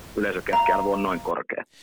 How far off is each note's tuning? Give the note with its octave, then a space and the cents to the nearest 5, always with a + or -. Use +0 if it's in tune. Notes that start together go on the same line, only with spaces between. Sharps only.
F5 -25 A#5 +0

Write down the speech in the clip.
yleisökeskiarvo on noin korkea?